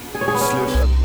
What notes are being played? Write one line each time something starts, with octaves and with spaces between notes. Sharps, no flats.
G#4
C#5
G#4
B3
C#4